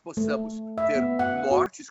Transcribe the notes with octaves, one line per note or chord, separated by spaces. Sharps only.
A3
E5
B3
F#5
F#4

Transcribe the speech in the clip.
possamos ter mortes